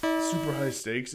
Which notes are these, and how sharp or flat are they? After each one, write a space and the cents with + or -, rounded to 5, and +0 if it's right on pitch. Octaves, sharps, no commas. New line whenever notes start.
E4 -40 D5 +0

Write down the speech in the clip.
super high stakes.